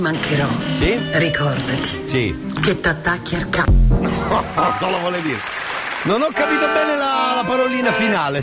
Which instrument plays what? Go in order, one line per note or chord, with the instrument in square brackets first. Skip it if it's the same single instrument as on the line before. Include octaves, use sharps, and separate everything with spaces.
[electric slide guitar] E3 G#3 A3 B3 D4 F4
E3 A#3
C4 D4 D5
D5
F#3 G3 A3 B3 C#4 F#4
[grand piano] B1
D1 A1 F#2 F3 G3 A#3
F#5 G5 B5 D#6
[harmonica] G3 A3 E5
A#3 D#4
C5
A3 A#3 C4